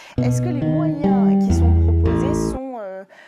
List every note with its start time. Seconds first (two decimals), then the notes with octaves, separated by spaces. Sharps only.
0.18 B2
0.62 D#3
1.04 G3
1.50 E2
2.05 A1